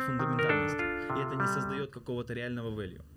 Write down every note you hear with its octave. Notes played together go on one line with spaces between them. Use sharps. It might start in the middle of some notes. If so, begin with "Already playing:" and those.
Already playing: C4
D#3
A#4
D4 A4
F4
C3
G3